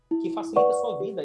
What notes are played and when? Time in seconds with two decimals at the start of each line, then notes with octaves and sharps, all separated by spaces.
0.11 E4
0.56 B4 D5 F#5 C#6
1.00 G4